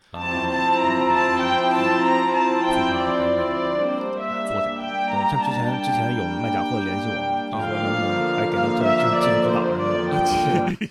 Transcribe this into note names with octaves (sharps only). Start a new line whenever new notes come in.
F3 C4 E4 A5
A5
A#5
A5
G5
A5
A#5
A5
G5
D5
G3 A#3 D4 C5
E5
E5
G5
A#5
A5
G5
D3 F3 A#3 F5
F5
E5
D5
C5
D5
G5